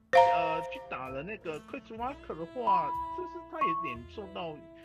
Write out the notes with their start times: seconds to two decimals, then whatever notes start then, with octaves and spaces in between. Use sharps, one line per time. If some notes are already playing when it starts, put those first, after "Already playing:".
0.13 C5 F5 A#5
2.67 B5
3.61 C#6